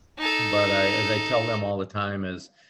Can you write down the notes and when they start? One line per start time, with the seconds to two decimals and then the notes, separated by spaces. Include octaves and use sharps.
0.18 D#4 A4